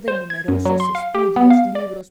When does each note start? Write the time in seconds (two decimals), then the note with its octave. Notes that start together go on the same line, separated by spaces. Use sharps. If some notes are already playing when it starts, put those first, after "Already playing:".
0.08 C5
0.30 G#6
0.48 F#2
0.65 F#3
0.80 C6
0.95 F5
1.15 G4
1.36 B3
1.50 F5
1.75 D5